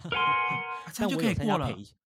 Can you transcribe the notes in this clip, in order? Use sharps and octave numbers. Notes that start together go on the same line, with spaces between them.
A#4 B4 F#5 G#5 C6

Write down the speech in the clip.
但就可以过了。